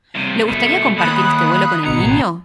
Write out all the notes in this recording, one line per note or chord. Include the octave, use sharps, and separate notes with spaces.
G2 C3
B2 A3
D#2 B5 D#6 F#6
A1 D#2 B2 A#5 C#7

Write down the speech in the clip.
¿Le gustaría compartir este vuelo con el niño?